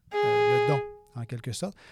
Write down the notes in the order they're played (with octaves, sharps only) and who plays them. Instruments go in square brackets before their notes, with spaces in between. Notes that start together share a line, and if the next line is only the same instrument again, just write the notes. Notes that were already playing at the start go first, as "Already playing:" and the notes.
[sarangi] G#4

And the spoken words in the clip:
le don, en quelque sorte.